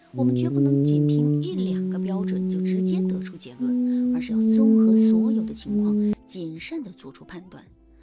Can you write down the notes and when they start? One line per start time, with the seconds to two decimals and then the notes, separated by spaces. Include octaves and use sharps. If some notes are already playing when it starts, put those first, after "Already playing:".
0.15 B2
0.50 C#3
0.84 D3
1.53 F#3
3.61 B3
4.30 A3
5.68 G#3